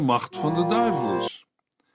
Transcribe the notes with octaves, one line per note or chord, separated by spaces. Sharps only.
A#2 G3 A#3 F#4
F4
F4
F#4
C5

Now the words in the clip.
macht van de duivel is.